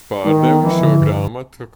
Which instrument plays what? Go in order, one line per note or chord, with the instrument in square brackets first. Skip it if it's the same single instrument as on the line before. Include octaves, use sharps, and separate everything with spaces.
[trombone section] D#3 [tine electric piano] G#3
[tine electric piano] B3
[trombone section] E3 [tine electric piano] F3
[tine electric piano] D3
G2